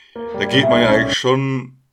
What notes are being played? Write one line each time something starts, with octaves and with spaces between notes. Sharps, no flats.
A#3
G3
D5
A#2
E5
B1 D5
C#4
C#5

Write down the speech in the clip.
da geht man ja eigentlich schon